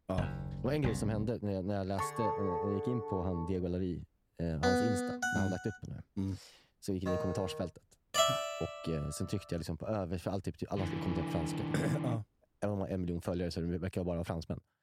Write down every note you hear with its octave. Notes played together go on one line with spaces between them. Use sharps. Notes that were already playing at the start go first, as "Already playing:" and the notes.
F#1 D#2
F#1 C2 G2
D3 G#4 A5 C#6
B3
F#5
D#3
D5 E5
D3 E3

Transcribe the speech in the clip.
Ja. Det var en grej som hände när jag, när jag läste, när jag gick in på han Diego Lari, eh, hans Insta, när han Mm. lagt upp den här. Mm. Så jag gick in i kommentarsfältet. Och eh, sen tryckte jag liksom på över, för alltid, alla kommenterar på franska. Typ. Ja. Även om man har en miljon följare så verkar bara vara fransmän.